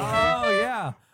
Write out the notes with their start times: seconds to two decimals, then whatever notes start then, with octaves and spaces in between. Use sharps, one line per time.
0.12 E5
0.42 D5